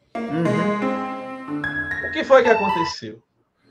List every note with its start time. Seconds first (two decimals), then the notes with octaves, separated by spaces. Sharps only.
0.15 A#3
0.45 G#3
0.82 C4
1.48 D3
1.64 G#6
1.91 A#6
2.45 A5
2.69 B5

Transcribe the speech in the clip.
Uhum. O que foi que aconteceu?